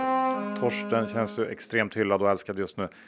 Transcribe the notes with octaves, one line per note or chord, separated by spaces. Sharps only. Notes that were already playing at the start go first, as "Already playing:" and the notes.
Already playing: C4
G#3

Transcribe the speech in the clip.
Torsten känns ju extremt hyllad och älskad just nu.